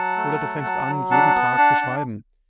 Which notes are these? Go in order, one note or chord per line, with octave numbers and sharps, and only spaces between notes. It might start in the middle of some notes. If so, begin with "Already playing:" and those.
Already playing: F#3 F#5 A5
A3
F#3
F#3
F#3
D4 F#5 A5
B3
D4
D4